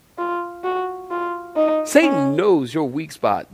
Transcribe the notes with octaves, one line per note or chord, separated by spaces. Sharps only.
F4
F#4
F4
D#4
C#4